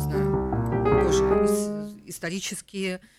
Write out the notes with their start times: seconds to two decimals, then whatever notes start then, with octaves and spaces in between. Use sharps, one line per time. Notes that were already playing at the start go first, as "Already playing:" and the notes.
Already playing: D2
0.13 G3
0.33 C2
0.53 A#2
0.72 C2 G4
0.85 G#4
0.92 C2
0.98 G4
1.11 G3
1.31 G#3 G#4